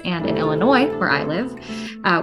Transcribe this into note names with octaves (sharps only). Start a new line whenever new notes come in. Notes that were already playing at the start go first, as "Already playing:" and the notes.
D2 C3 E3 A3 C4 A4